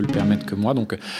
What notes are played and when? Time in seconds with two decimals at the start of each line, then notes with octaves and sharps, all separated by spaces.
0.04 C#3
0.09 C#4
0.14 E3
0.19 G#3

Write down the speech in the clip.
le permettre que moi. Donc,